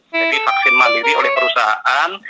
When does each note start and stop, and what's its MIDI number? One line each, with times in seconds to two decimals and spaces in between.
0.14 0.32 64
0.33 0.43 69
0.48 0.60 79
0.63 0.82 86
0.85 0.98 74
1.04 1.20 70
1.22 1.36 73
1.36 1.49 76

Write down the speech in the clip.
jadi vaksin mandiri oleh perusahaan